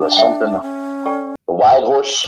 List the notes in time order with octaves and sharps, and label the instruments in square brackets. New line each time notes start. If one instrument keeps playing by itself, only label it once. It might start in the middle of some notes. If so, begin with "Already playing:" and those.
Already playing: [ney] D4
[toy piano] A4 E5 G5
[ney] C#4
[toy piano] A4 D5 G5 C#6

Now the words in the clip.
The something, the Wild Horse.